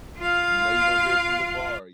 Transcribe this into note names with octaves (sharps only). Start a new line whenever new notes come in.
F4 F5